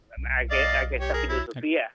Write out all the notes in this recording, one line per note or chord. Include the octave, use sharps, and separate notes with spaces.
B1
D5 D#5 F5
G4 C#5
G#4 A#4
F#3 E4